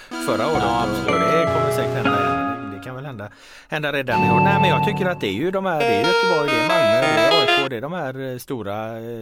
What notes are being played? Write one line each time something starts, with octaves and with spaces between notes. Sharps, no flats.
B3 E4 F6
C2 F#5
F3 C#4 A4 D5 E5 C7
F#2 B2 G#4
C#4 F5 D#6
G#1 D3 F#3 A5
A#3
A#4
D#4
E4
D#3
E4
G#4
F4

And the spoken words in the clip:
förra året ja, och, och, det kommer säkert hända igen och det, det, kan väl hända, hända redan i år. Nej men jag tycker att det är ju de här, det är Göteborg, det är Malmö, det är AIK, det är de här stora